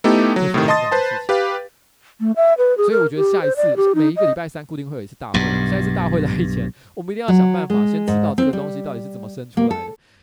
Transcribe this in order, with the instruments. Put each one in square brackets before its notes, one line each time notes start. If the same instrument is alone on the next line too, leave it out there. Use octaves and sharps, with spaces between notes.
[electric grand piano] A3 B3 D#4 E4 G4 A4
F#3
A2 C3 D#3
D#5 A5 C6 D#6 A6
B4 C5 A5
G4 B4 F5
[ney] A3
E5
B4
G#4
A#4
G4
C5
D5
G4
D#4
D#5
[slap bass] B1 G2
[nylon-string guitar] F#3
G#3
G#2
C4
G3
A#3
A4